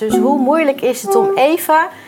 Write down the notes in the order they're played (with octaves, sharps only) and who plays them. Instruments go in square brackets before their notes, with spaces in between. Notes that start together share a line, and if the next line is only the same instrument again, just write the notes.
[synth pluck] A3 B3 F#4
[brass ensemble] G4